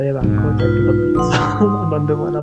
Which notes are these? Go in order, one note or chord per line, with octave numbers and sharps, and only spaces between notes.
B1 G#2
D#4 F4 B4
A#1 D3 F#5 C6 D#6
G#2
F4